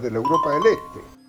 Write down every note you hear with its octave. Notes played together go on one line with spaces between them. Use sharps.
B5
C6
D#5
C6
C#6